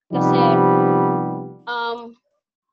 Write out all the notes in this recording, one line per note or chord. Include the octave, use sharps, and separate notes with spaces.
C3 F3 G3 B3 D#4